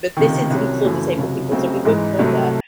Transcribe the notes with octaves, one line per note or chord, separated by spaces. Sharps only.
C#2 C3 D#3
C2 C3 F#3 C#4
F#2 C#3 E3 A3
C#2 C3 F#3
C#2 C#3 F#3 A3 C4
G#2 E3 G#3 D#4
C2 C3 F#3 A3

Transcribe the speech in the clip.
But this isn't for disabled people. So we won't bother